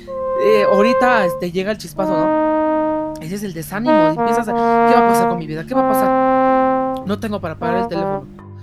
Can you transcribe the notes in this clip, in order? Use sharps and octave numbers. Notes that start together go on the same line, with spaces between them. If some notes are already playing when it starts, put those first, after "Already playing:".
C5
D#4
D#4
A#3
A#3
C4
A#3
G3